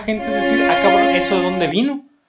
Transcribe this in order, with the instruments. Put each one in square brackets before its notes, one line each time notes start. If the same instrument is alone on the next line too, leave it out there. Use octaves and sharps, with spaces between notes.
[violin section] C#4 F4